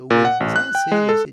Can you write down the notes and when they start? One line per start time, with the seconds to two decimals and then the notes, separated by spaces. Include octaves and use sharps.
0.10 A#2
0.25 F#5
0.40 A1
0.56 F#6
0.75 G5
0.92 G#3
1.09 A4